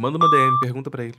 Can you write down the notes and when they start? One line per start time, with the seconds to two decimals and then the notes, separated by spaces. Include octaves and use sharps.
0.21 D6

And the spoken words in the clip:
Manda uma DM, pergunta pra ele.